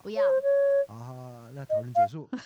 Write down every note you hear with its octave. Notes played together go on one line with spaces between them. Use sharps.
C#5
C5
C#5
D#5
F5